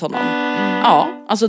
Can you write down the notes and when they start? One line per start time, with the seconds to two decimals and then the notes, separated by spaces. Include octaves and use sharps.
0.14 B3 D4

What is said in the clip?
honom? Mm. Ja, alltså